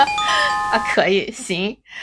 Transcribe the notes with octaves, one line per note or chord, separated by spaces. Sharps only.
G#5
D#6
C6
A6
G#5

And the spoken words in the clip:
啊，可以，行。